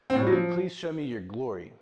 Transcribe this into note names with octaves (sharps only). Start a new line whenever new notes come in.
C4
A2
G3
F#3
F3